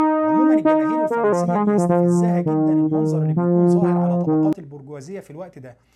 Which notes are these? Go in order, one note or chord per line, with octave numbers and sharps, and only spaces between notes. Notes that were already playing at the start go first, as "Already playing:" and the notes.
Already playing: D#4
D#4
A#3
G#3
F3
F3
G#3
G#3
F3
F3
D#3
D#3
F3
F3
D#3